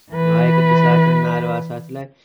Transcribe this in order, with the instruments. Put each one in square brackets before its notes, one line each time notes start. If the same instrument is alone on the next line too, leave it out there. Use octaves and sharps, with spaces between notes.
[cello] E3 B4